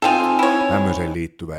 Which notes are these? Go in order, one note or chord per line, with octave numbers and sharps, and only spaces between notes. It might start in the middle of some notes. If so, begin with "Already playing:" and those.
C4 D#4 F4 A4 G#5
E4 C#5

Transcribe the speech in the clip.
tämmöiseen liittyvä.